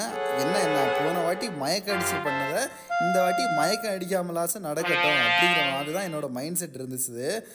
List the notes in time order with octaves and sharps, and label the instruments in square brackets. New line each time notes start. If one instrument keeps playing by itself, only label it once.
[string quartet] G#4 A4 B4 C#5 F#5
[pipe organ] F#2 G4 F5 [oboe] F4
[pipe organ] C5 E5 [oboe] A5
[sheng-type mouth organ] F5
[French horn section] F3